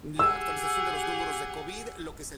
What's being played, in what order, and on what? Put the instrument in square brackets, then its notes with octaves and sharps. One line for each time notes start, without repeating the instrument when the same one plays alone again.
[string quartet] G4 G#4 F#5 [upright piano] E6